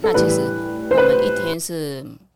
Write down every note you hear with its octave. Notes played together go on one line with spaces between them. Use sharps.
A4
A2 E3 G3 B4
C5
B4